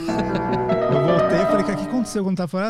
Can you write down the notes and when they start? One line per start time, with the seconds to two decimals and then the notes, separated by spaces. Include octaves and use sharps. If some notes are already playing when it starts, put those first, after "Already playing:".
Already playing: E3
0.08 B1
0.29 G3
0.49 B2
0.68 A#3 E5
0.82 D#5
0.89 B2
0.95 E5
1.08 F#2 D5
1.18 D#5
1.29 G3 D#5
1.38 E5
1.49 D3 D#5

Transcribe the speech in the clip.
eu voltei, eu falei, cara, o que aconteceu quando tava falando?